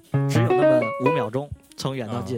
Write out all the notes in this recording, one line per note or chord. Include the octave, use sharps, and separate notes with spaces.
C#3
A#2
F#4
D#4
C#5
B4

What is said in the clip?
只有那么五秒钟，从远到近。